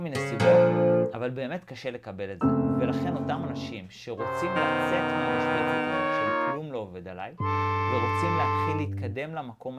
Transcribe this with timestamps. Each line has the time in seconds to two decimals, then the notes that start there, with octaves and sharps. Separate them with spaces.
0.15 C#3
0.40 A#2 D3 F3
2.41 F#1 F2 A3 E6
4.19 F#2 C3 C5
4.56 D#3 B3
5.27 B4
5.91 C#5
6.26 A#3 D#4 F4
7.40 G2 A4 C6 D6